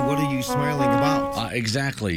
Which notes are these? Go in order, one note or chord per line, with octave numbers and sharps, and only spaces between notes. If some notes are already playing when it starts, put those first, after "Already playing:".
Already playing: C#4
B3
C#4